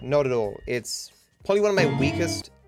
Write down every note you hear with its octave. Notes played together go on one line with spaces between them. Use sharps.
C#3 A#3 G#4 F5 A5
G2 E4 F5